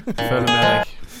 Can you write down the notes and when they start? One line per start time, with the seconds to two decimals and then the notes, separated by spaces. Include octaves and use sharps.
0.18 A#2
0.47 G#4
0.62 F3 G#3